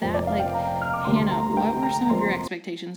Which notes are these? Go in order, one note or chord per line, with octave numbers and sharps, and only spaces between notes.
F1 F2 F3 A#3
D5
F5
G5
A#5
F6
D6
D2 D3 G3 A#3 C6
A#5
G5
A#5
F1 F2 F3 A#3 C6